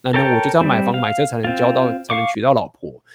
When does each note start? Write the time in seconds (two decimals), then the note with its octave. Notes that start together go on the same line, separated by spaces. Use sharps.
0.14 A4 A#4 C#5 G5 A5
0.61 G3 C4
0.94 F5
1.44 C4 F4
2.10 F5 C#6 D6